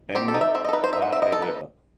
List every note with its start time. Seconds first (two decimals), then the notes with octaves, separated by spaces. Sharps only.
0.15 C4 G4
0.28 A4
0.34 D#4
0.41 E5
0.55 C4 E5
0.65 A4 D#5
0.73 D#4 B4
0.84 C5
0.93 D#4 E5
1.02 F#5
1.12 C4 E5
1.22 D#5
1.32 D#4 A4
1.42 B4